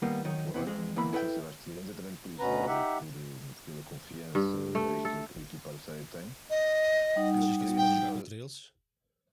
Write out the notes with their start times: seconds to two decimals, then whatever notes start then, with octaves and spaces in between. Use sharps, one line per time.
0.02 D#3 G3 A#3 B3
0.25 D#3 F#3 D#4
0.54 C3 E3 B3
0.67 F2 G#3
0.96 E2 E3 A#3 B5
1.13 E4 A4 B4 E5 F#5 G5
2.39 D2 B2 B3 C#4 B4 A#5
2.67 D#4 G4 E5 F#5
4.35 G2
4.75 A3
5.05 A4
6.50 D#5
7.16 G3 D#4 F#5
7.78 G5